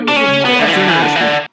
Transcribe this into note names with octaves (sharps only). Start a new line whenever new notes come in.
D4
C#4
B3
D3
E3
D3
E3
D3
E3
D3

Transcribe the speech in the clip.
be able to pull That's interesting.